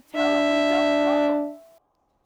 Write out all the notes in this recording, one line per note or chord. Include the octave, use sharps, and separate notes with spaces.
D4 E5